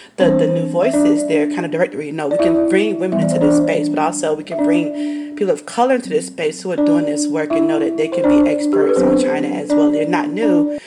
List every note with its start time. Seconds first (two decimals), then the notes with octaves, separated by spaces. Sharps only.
0.20 E3 G3 B3 C4 D4 C5
0.83 E5
0.93 D4 D5
2.31 D5
2.39 E4 E5
3.12 E3 G3 B3 E5
3.22 D5
3.31 C5
3.41 D4 D5
4.52 E5
4.59 D4 D5
6.05 F#3 C4
6.78 D4 D5
7.50 E4 E5
8.12 C5
8.24 D4 D5
8.73 G4
8.80 A4
8.89 B4
8.96 F#3 B3 C4 D4 C5
9.70 D4 D5
10.43 D4 D5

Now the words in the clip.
the, the new voices, they're kind of directory. You know, we can bring women into this space, but also we can bring people of color into this space who are doing this work and know that they can be experts on China as well. They're not new.